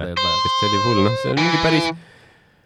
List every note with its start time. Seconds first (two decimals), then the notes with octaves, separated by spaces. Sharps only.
0.17 C5
1.38 E3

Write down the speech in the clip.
seda ei olnud vaja. sest see oli full, noh, see on mingi päris,